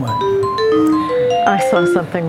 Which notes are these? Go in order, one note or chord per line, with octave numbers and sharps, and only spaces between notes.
B5
G4
C6
A4
D#4
C6
B4
F5
G5
C5
F4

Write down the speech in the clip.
way. I saw something